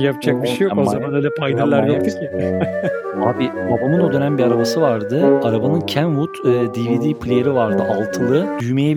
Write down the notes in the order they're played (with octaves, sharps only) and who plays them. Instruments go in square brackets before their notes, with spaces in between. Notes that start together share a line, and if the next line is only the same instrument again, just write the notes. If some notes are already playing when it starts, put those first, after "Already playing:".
Already playing: [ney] D4
[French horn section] B2 [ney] E4
[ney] D4
A#4
[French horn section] A#2 [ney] B4
[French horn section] F#2 [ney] D5
[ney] C#5
[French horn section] F#2 [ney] D5
[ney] D5
E5
E5
D5
C#5
A#4
G4
[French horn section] G2 [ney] F#4
[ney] E4
[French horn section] F#2 [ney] C#5
[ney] E5
D5
C#5
[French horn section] G2 [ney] B4
[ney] A#4
B4
G4
[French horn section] A#2 [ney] F#4
[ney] G4
C#5
D5
B4
B4
C#5
[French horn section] C#3 [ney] B4
[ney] B4
D4
[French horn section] G2 [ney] D4
[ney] D4
E4
F#4
G4
[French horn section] B2
A#2
[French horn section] G2 [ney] G4
[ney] A#4
B4
[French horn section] G2 [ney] C#5
[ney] C#5
B4
C#5
[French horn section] F#2 [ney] C#5
[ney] B4
A#4
D4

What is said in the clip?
yapacak bir O şey yok. O zaman öyle manyak yoktu ki. Abi babamın o dönem bir arabası vardı. Arabanın Kenwood e, DVD player'ı vardı altılı. Düğmeye